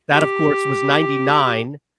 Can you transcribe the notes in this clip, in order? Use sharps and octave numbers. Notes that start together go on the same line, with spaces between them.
G4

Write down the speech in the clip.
That, of course, was 99,